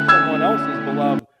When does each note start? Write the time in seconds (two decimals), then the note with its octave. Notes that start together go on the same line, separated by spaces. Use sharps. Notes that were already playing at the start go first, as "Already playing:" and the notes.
Already playing: D3 A3 C#4 E4 F#6
0.08 E6 G#6